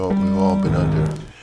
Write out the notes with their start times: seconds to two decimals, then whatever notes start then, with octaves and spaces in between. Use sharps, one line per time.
0.11 G3
0.66 C2 G#2 D#3